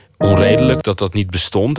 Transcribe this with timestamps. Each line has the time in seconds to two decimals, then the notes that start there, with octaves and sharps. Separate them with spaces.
0.20 D#3 D#5
0.37 A#3
0.55 D#2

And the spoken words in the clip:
onredelijk dat dat niet bestond.